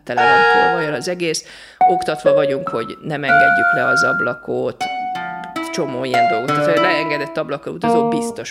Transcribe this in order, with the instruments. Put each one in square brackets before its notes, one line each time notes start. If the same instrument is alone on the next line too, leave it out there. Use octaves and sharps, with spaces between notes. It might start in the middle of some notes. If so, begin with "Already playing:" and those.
[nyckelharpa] A#4 [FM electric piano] F#5 [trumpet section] G#5
[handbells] F#5
C#5
E6
[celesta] F5 F#6 D7 [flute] F6
[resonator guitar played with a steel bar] F#5
F3
E4
F5
D3
E4
[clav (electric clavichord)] A#3